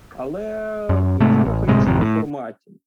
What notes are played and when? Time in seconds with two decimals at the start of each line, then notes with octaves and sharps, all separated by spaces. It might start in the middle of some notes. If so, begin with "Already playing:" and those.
0.89 F#2
1.20 G#2 C3 A3
1.45 A1
1.67 G1 A2 C3 G#3
1.86 G#1 F2 C3
2.01 A2